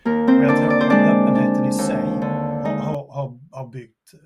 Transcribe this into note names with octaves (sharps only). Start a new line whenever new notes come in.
D#2 A#3 A#4
C4 C5
D3 D4 D5
D5
C5
G#3 D4 D5
D4
D#2
D3
G#3 D#4